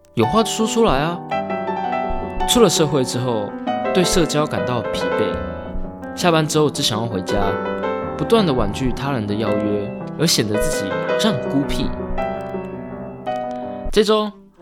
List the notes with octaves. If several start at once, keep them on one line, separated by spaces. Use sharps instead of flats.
D#3 F#5 A5
G3
B3
G3
D#3
D#3
G2 E5 G5
F#3 E5 G5
F#3 A5
G5
B3 F#5
E5 G5
F#3
F#3
F#3 F#5 A5
F#3
F#3
C4
C4
C4
B3
A2 D#5 F#5
G3 C5 E5
A2 A4 C5
B3
A2
F#2 B4 D#5
F#2
A4 C5
F#2
B4
B3 A4 C5
F#2
F#2
F#2
F#2
C4
A3
E3
E3
G2
F#3
C4
F#3 B4
A4
G2 B4
G2 B4
C4 A4 C5
D#2
C4
D#3
F#3
C4
B2
C2
C2
B2 C5 E5
C2
C2
E3
G2
A3
A3 B4 D#5
C4 B4 D#5
E3 A4 C5
F#3 B4 D#5
C2
F#3
B2
F#3
F#3
C2 E5 G5
C2
F#3
B2
C2
C2
B3 D#5 F#5
B3
G2